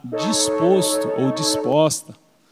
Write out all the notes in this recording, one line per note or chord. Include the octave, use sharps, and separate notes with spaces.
D#4 A4 C#5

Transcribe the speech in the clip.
disposto ou disposta